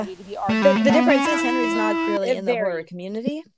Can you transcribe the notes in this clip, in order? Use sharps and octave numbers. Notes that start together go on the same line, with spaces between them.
A3
G3
A3
A3
B3
C#4
E4